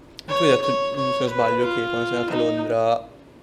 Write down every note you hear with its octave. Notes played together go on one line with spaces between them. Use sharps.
C#5
C#5
C#5
B4
F4
D#4